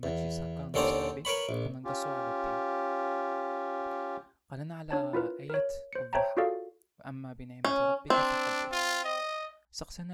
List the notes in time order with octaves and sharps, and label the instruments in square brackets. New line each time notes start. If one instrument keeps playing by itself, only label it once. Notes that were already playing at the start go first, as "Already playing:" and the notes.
[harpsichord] E2
D#2 D3 C4 C#4 D5 A#5
A#4 B4 C#5 B5
A#1
[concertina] C#4 F4 G4
[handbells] D4 C#5 A5
E4 F4 A#4 B4
A#4 C#5
C5 C#7
C5 C#5 E5 G5 A5 A#5
F4 F#4 G#4 A4 D5 F5
[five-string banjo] C#4
[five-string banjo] C4 [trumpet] D4
[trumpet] F4
D#5